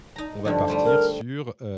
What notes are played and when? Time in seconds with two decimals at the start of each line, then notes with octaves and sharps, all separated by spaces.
0.16 D#4 A#5
0.45 G2 D3 F3
0.68 G3 A3 C5
0.84 A#4